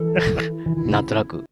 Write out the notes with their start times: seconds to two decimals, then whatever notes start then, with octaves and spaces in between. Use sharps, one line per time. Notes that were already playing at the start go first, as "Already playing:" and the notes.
Already playing: E3 A4
0.35 E4
0.66 E3
0.77 D#3 E4
0.85 B2
0.90 C#3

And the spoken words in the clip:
なんとなく。